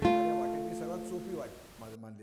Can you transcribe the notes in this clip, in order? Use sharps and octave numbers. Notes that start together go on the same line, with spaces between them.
A3 F4